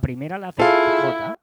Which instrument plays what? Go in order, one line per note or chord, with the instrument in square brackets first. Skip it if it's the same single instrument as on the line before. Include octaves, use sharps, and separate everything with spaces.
[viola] E4 [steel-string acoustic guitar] F4 G#4 [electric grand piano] A4 F5